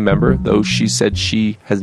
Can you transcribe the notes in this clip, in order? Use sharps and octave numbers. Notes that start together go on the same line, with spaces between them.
D#3
E3
C#2 F#3
B2
F#2